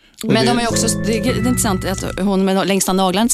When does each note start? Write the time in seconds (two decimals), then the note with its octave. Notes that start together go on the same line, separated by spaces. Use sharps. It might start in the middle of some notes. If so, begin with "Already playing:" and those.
0.24 A3
0.70 A1 E3 G#3 C5 C#5 A6
1.28 G1 C2 A#2 F#3 E6 B6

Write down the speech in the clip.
Och Men det, de är också, det är intressant att hon med längsta naglarna till